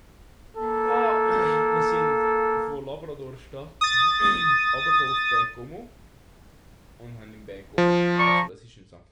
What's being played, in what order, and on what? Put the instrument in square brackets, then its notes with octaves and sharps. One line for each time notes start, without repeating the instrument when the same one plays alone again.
[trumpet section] A#3 A4
[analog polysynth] D#6 A6
[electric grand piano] F3
[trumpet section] D5 A#5 C#6